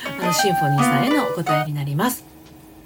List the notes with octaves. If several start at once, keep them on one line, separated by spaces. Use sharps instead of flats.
C#4
D4 B4 D#5
G5
A#3 B3 D4 F4
B4 D5
D#4 D#5 F#5